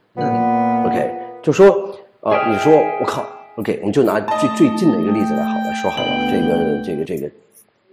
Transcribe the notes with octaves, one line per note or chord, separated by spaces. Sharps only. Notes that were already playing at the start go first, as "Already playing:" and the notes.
A#2 B3
G#4 D#5 E5 G5 F6
A3 D#5 A5
G5
D2 B3 F#7